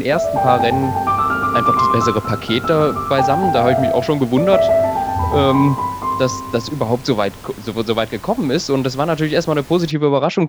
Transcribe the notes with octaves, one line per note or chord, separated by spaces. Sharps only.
E5
D5
G5
G5
G5
G5
A5
G5
D6
E6
F6
D6
D6
D6
C6
D6
E6
E6
F6
E6
E6
D6
G5
G5
F5
E5
E5
D5
E5
E5
A5
G5
A5
B5
G5
C6
B5
B5
C6